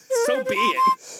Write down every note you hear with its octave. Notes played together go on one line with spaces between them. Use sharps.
C5
A#4
D5
C5
C5
C6
C6